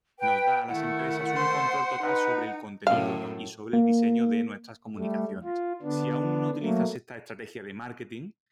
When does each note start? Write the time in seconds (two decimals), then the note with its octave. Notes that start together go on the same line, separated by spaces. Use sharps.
0.19 B4 G5
0.69 D#3 A3 E4 F#5
1.36 C5 C6
2.03 D#4 B4
2.87 F#2 A2 F5
3.73 A#3
4.96 G3 A3
5.44 F4
5.82 D3 B3 D4
6.60 F#3 A3 A#3